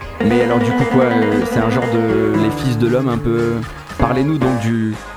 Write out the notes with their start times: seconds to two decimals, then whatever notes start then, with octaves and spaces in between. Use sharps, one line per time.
0.20 A#3
0.31 B3
0.41 A#3
0.51 B3
0.61 A#3
0.71 B3
0.81 A#3
0.91 B3
1.01 A#3
1.11 B3
1.22 A#3
1.32 B3
1.42 A#3
1.52 B3
1.62 A#3
1.72 B3
1.82 A#3
2.10 F#3
2.34 E3
2.41 D3
4.00 C#3
4.42 A#2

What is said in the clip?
Mais alors du coup quoi, euh, c'est un genre de les fils de l'homme un peu. Parlez-nous donc du,